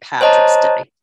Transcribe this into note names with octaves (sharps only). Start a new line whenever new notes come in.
C5 C#5 D#5 A5 A#5